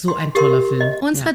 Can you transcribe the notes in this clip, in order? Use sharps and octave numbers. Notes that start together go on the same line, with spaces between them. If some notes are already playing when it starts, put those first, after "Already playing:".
C6
G4 A#4 C6
D#5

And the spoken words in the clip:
so ein toller Film. Unsere